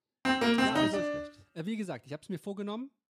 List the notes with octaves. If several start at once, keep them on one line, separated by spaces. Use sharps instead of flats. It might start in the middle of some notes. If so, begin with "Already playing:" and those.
C4
A#3
C4
D#4
D4